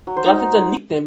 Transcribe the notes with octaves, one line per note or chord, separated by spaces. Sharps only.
F#3
C5
D#4